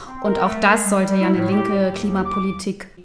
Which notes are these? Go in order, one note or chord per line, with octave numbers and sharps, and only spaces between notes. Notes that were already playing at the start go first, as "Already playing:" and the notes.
C4
A#4
A3
G#3
G3
E4
A2
G4
D#2
D6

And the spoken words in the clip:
Und auch das sollte ja eine linke Klimapolitik